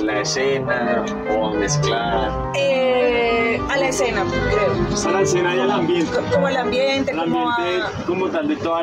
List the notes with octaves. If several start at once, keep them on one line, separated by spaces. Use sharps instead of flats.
C3 G4
D#3
G#3
C3
D3 D5
G#3 D#5
C4
D5
D3
B3 C5
F3
G#3 B4
D3
D#4 G4
F3
C4 G4
C3
D#4
F3
B3
C3
C5
D4 D5
G3 C5
B3 G#4
G#4
B2 G4
D4 G4
D#3
F4
G#3
G4
C3
B3 F4
D#3 C5
G3 B4
G#4
C3 G4
D3 F4
G#3
D4 G4
D3
D#3
B3
D4
D#3
F3 G4
B3 B4
D#4
B4
F3
D#4 B4
G#3 G#4